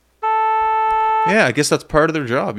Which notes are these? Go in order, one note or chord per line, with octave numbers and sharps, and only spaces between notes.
A4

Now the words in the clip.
Yeah, I guess that's part of their job.